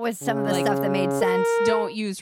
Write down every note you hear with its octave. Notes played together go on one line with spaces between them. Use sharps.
C#3
A#4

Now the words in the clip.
was some of the Like- stuff that made sense? Don't use